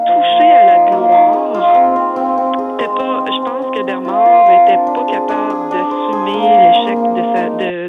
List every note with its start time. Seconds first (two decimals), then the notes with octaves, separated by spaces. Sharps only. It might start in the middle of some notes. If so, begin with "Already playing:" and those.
Already playing: A#3 D#4
0.08 F3
0.30 A#3
0.49 F3
0.71 D#4
0.92 A#3
1.12 D#4
1.33 G#4
1.54 F4
1.74 C4
1.96 C4
2.16 C4
2.38 C4
2.58 G#4
2.79 G#3
2.99 C4
3.20 C4
3.42 C4
3.62 C4
3.83 C4
4.05 F4
4.26 F4
4.46 A#4
4.66 D4
4.87 D4
5.08 G#4
5.29 D4
5.50 G#4
5.71 D4
5.91 C5
6.13 G#4
6.34 A#3
6.54 A#3
6.75 A#3
6.96 A#3
7.16 A#3
7.37 D#4